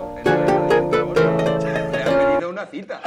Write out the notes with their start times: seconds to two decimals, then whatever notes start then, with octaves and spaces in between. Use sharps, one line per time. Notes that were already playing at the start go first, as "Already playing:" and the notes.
Already playing: A#3 D4
0.25 D3 F3 A#3 D4 F#4 G#4
0.48 G4 A4
0.70 G#4 A#4
0.93 A4 B4
1.16 C#3 E3 A3 A#4 C5
1.39 D#5
1.46 C5 D5
1.76 D#5
1.93 C#5 D#5
2.06 A#3 C#4 F4 C5 D5